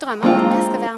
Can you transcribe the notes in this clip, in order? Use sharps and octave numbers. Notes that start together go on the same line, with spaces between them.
G#3 A#3 C4 D4 F4